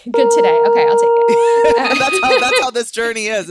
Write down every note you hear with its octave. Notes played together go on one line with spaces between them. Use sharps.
A#4
D#6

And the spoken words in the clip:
Good today. Okay, I'll take it. Uh, that's how that's how this journey is.